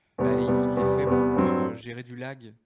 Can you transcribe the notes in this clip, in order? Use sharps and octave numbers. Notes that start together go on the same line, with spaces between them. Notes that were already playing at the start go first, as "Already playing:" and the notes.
E2 C3 G3 B3
E2 C3 G3 B3
E2 C3 G3 B3
E2 C3 G3 B3
G2 F#3 C4